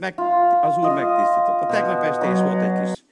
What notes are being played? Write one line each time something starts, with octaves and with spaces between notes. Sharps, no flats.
F4
F4 D#5
B2
F#3